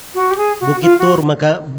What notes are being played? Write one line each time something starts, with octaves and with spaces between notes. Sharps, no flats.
F#4
G4
G#4
F#4
F4
F#4